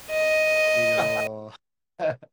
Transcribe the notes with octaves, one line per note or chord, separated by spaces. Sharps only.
D#5